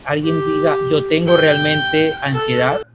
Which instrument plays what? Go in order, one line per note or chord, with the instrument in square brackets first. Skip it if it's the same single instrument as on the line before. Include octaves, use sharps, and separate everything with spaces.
[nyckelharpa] G4
G5
A4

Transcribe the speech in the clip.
alguien diga, yo tengo realmente ansiedad,